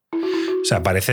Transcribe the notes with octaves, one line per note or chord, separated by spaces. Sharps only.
E4
F#4
E4
F#4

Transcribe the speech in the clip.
O sea, parece